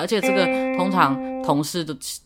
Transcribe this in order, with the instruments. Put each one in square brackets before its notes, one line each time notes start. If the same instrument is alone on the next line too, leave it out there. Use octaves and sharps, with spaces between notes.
[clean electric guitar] C4